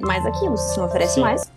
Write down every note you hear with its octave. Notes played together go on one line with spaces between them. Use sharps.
E2 D3 F3 C6 E6
A5 C6
D5
C5
D5
C5
D5
D5
C5 E5
D5
C5
D5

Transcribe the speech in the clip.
mais aquilo. Se você não oferece Sim. mais,